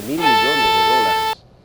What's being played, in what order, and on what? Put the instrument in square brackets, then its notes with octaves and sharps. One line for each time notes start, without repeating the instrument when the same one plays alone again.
[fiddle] A4 A5